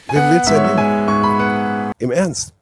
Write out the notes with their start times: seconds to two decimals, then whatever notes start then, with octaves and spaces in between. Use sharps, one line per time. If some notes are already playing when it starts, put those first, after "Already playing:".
0.09 G#5
0.16 B3 F#5
0.47 G#2 E5
0.55 C#5
0.64 E5
0.78 G#3 G#5
1.08 G#2 C#6
1.23 B5
1.39 B3 F#5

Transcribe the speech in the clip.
Wen willst du denn nehmen? Im Ernst?